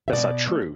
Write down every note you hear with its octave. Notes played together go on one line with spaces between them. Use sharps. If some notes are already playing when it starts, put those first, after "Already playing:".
E5
B2 D5
A3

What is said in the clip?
That's not true.